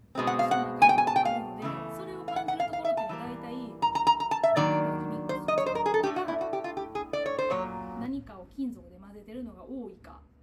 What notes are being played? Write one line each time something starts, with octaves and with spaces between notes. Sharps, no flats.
B2 G#3 C4
F#5
F5
F#5
G#5
G5
G#5
A5
G5
F5
C#3 E3 A3
F5
F#5
F#5
F5
F5
E5
A5
E3 G3 A#3
A#5
A#5
A#5
A#5
A5
E5
D#3 F#3 A#3 D4 D5
C5
D#5
C#5
C5
A#4
G#4
A4
A2 F3 A3 D4 G4
F#4
E4
F#4
G4
F4
G4
G#4
D5
C#5
C5
A#2 F#3 A#3 C#5